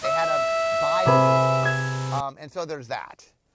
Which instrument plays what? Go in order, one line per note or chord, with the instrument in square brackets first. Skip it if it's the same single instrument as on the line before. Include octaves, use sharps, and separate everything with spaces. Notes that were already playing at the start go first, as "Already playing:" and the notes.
[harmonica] E5 [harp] E6
[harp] C3 G#4 B4
E6 G#6